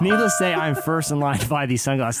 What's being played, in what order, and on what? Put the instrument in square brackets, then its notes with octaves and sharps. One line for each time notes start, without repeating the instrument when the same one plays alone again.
[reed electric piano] D#5 F5 D6 F#6 G6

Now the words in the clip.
Needless to say, I'm first in line to buy these sunglasses.